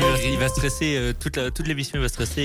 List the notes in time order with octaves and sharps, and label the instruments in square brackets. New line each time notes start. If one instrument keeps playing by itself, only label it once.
[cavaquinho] C5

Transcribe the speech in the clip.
dinguerie. il va stresser euh, toute la toute l'émission, il va stresser.